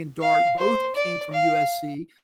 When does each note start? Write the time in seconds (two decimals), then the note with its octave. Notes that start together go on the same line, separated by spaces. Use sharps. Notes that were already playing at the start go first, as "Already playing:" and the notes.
0.22 F5
0.59 C5
0.96 D5
1.33 F5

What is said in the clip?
and Dart both came from USC,